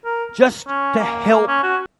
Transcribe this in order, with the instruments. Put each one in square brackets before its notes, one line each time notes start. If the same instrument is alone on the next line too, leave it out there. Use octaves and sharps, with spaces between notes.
[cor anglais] A#4
C#4
A#3
A#3
C#4
F#4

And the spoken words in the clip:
just to help